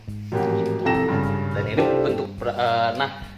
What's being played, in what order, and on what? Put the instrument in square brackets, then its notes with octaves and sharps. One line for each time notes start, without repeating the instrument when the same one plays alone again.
[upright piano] A1 F2 A#3 F#4 G4
C2 F2 A4 G5 A#6 E7
G2 C#3
D4 E4 F4 G4 A4 C5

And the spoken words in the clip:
Gitu. Dan ini bentuk eh, nah